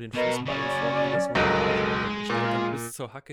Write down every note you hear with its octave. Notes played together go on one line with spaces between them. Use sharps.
B2 A#4 B4 D#5
C#3 F#3 C#4 D5
G1 C#2 F#3 G#3 A4 A#4 D#5
A#2 A#3 F4